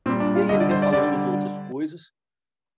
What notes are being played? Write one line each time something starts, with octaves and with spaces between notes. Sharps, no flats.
A#2 G3 C4
D4
F4
D3 G3 D#5
D5
C5
D5
D3 G3 D5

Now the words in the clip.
E aí ele vem falando de outras coisas,